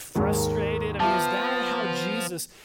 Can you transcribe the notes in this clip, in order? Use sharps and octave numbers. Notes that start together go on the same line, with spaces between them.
D#2 G#2 D#3 A#4
F3 B3 F4 E5 A5 D6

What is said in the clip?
frustrated. I mean, is that how Jesus